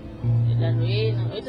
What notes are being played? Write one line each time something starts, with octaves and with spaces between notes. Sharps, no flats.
A#2